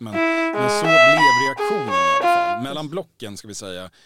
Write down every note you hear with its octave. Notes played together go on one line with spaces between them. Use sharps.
E4
G#3
E5
B5
G#4
C#5
F4